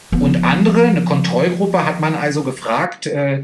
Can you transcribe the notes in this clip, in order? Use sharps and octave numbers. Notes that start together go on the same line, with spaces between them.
F3 B3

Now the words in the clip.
und andere, eine Kontrollgruppe, hat man also gefragt,